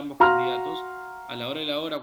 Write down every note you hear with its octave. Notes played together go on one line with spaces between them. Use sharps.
F#4 F5 A#5 C6 F6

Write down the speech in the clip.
ambos candidatos, a la hora de la hora,